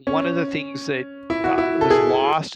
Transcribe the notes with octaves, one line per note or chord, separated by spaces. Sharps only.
C#4
E4
F#4
E4
A4
G#4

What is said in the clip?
one of the things that got, was lost